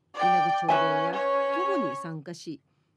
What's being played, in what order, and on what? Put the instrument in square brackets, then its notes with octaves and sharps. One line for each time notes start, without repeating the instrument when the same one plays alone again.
[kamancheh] D5 G5
[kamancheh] C#4 [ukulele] B4 E5 G#5
[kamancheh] C#4 C#5